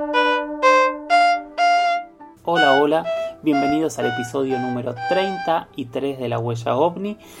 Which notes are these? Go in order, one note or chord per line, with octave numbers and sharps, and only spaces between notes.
B4
C5
F5
F5
F#5
E5
F5
F#5
G5
G5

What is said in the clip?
Hola, hola, bienvenidos al episodio número 33 de La Huella OVNI